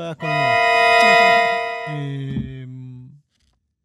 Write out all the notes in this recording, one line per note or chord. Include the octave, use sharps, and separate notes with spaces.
A#4 E5 F5 B5 D#6 A#6